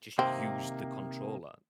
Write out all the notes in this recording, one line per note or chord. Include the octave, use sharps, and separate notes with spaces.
C3 D#3 A#3 C4